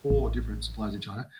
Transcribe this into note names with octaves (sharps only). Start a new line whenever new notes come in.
A1